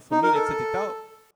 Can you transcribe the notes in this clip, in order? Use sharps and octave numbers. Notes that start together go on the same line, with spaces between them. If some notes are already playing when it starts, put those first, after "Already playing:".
D#4
A#4
A4